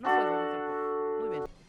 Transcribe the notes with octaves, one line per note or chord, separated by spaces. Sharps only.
D4 F#4 A4 F#5